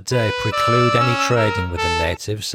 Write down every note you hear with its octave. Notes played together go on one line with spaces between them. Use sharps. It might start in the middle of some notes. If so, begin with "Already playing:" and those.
B4
D5 E6
C#4
A#4
A4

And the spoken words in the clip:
day preclude any trading with the natives,